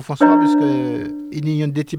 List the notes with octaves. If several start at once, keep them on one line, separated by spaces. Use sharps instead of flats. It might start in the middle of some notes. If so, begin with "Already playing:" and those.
D4 B4 C#5 D#5 A#5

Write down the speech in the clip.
François, parce qu'il y a des petits